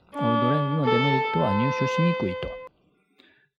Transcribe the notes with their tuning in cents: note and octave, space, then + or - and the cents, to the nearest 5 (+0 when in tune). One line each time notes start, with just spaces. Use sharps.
D4 -35
A4 +5
C5 -35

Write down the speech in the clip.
オールドレンズのデメリットは入手しにくいと。